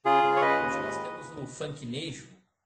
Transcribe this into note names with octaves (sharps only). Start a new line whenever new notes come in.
C#3 F4 G#4
C#3
C#5
C#3 B4 D#5
D#2
G#2
D#3